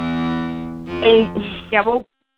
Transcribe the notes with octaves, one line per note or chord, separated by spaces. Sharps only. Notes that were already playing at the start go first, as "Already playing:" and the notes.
Already playing: E2 E3
F2 F3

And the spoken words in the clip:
And Yeah, well,